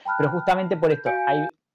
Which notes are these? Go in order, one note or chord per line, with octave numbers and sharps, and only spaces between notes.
G5 A5 B5 F6 F#6
G6
F#4 F5 G#5 G6 C#7 D7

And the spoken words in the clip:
Pero justamente por esto, hay